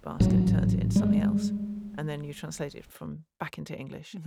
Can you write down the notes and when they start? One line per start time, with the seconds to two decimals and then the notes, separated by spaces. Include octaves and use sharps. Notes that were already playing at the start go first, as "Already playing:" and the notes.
0.20 A1 G#2 F#3
0.96 G3 G#3